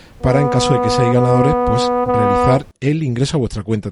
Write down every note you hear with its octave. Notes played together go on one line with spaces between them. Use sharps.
B3
B3
B3